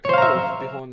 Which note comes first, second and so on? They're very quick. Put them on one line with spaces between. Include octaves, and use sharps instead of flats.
C#5 C5 F5 A#5 E5